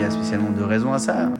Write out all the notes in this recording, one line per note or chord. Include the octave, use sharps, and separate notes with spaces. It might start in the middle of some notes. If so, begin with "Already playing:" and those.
Already playing: E3 A3 D#4
B3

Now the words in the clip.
y a spécialement de raison à ça.